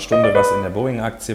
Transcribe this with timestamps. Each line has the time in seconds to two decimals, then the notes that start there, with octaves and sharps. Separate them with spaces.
0.12 D#5
0.24 D5
0.35 B4